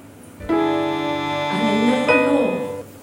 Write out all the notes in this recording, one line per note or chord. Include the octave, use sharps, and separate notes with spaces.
D3 D4 E4 G#4
B4 D#5 D#7